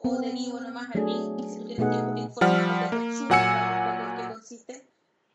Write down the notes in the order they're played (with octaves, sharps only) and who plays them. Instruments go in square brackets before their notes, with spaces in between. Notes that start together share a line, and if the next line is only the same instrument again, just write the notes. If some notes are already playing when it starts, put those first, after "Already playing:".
[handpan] B3 C4
F#3 A3 D4 G#4
B2 A3 B3 D#4 G#4 F#5
[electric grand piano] F3 G3 F#5 F6
A#3
A#2 F#3 F#5 G#5 E6 C#7